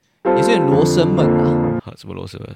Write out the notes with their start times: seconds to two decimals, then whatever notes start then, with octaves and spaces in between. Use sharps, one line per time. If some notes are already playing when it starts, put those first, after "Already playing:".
0.25 G3 C4 F4 A4 C5
0.71 F2 D3 F3
1.17 F2 D3 F3 A#3
1.63 A#2 F3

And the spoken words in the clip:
也是罗生门啊。好，什么罗生门？